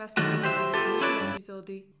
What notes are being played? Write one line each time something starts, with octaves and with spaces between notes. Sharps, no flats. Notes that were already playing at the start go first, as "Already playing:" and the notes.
D3 D#3 F#3 G3 A3 F#4
G4 C5 E5
B3 F4 G4 A4
C#4 E4 A4 B4 C#5 D5
G2